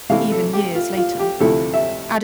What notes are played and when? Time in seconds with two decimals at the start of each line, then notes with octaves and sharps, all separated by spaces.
0.09 C3 E3 A3 E4 F5
0.32 A4
0.53 G4
0.75 F4
0.97 F4
1.19 G4
1.40 D2 C3 F3 A3 E4 A4
1.74 E5